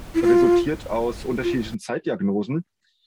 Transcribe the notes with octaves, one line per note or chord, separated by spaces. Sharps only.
E4
F4
F4